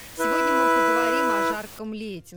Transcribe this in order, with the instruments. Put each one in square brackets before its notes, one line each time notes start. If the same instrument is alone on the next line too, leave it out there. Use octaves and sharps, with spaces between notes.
[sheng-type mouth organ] E4 B4